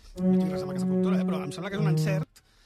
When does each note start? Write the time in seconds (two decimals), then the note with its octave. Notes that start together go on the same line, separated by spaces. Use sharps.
0.18 F#3
0.73 F#3
1.72 D#3